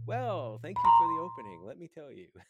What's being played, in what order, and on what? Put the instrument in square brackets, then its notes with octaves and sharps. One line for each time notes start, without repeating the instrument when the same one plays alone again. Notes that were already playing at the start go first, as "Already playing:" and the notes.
Already playing: [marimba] A#2
B5
A#5 C6